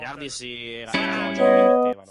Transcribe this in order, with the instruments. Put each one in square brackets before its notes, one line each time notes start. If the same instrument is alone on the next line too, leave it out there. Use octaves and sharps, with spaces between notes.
[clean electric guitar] G3 C#4 E4
[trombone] B3 [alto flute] C#5 [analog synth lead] D#5